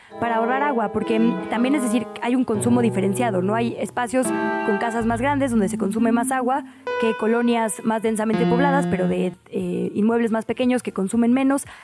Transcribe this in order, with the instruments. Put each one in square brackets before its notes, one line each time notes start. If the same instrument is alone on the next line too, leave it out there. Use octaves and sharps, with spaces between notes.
[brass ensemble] G#3 E4 [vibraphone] G#4 A4 G5
[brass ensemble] E4 B4
G#3
[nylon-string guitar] B2 G3
[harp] A3 [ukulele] E4 [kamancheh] G4
[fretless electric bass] A1
A3
C4
[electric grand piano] B4
F3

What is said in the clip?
para ahorrar agua, porque mm, también es decir, hay un consumo diferenciado, ¿no? Hay espacios con casas más grandes donde se consume más agua que colonias más densamente pobladas, pero de eh, inmuebles más pequeños que consumen menos.